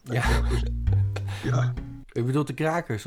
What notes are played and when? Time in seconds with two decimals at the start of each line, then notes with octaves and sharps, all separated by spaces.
0.24 A#1
0.87 G2
1.44 B2
1.77 C#4